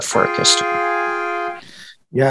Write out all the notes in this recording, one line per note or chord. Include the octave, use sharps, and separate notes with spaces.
F4 G#4 F5 G5 G#5